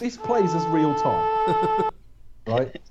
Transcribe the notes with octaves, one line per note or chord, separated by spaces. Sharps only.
A4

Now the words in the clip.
this plays as real time, right?